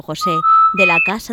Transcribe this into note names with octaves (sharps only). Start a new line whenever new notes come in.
D#6
E6
D#7
E7